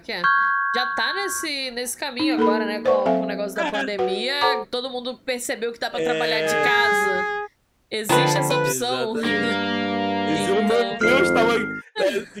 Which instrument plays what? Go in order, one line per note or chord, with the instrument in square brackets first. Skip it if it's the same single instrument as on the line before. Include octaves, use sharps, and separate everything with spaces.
[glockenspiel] C#6 F6 G6 G#6
[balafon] D#4
A#3 A4 A#4 B5
B4 C5 D5 F#5 C#6
F#3 C4 A4 E5 F5 G#5
F#4 B4 F#5
A4 C5 F#5 A5 A#5 D6
[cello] G#4
[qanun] D3 F3 A5 [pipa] D#3 C4 B4
[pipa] G3
[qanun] B4
[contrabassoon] G2 [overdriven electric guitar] A#3
[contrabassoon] G#1 [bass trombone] F2 [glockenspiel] F6 C7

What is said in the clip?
que é. Já tá nesse, nesse caminho agora, né? Com, com o negócio da É. pandemia. Todo mundo percebeu que dá pra trabalhar de É. casa. Existe essa opção. Exatamente. Esse, oh, meu Então. Deus, estava. É,